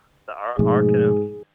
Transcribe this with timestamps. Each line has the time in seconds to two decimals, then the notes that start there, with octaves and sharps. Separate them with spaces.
0.59 G#2 B2 F3 A3 G#4